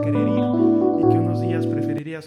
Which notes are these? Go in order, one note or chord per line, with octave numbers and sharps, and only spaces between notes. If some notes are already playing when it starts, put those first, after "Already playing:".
Already playing: A2 D4 D5
A3 B3 B4
B3 B4
E4
A3 F#4
F#4
E4
A2 F#4